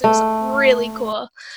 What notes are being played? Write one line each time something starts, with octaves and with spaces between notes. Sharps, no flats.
A3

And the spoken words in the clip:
It was really cool.